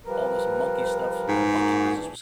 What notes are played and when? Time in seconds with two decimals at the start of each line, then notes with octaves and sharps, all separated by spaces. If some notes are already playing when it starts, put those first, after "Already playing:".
0.05 F3 G3 A#4 B4
1.28 G#2
1.57 A#3 F#4
1.94 E3 D4